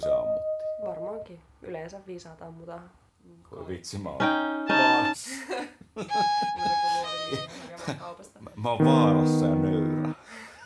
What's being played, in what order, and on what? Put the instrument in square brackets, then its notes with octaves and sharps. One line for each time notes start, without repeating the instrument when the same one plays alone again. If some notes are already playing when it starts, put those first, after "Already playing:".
[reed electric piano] D#5
[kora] C#4 D#4 G5
[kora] C#4 D#4 [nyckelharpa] A5
[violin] G#5
G#5
D#5
[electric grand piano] D#3 B3